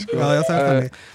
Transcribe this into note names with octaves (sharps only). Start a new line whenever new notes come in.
A#4
C5
E5
F5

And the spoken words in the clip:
sko. Já, já, það þannig.